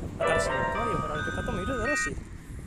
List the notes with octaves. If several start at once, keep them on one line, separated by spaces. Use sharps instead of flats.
B4 D5 E5
C5 A#5
D6 D#6
F#6 G6
A#6 D7 E7